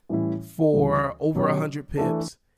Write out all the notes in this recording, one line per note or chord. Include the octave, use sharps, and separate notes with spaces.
A2 E3 G3 C#4 E4
D2 C#3 E3 G3 B3
B2 F#3 C#4 G4 C#5
E3 A3 D4